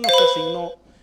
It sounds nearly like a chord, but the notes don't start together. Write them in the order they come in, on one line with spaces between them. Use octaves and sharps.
F5 C5 B5 B4